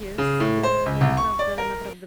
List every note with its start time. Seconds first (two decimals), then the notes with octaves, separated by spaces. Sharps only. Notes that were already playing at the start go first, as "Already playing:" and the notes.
0.18 C#3
0.40 A2
0.63 C5
0.86 C#2
1.01 C2
1.17 C#6
1.39 D5
1.58 A#4